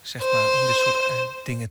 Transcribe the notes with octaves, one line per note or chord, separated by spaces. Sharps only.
C5